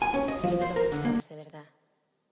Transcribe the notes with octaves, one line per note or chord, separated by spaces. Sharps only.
G#5
C#4
D#5
F3
C5
A#4
D3
A#3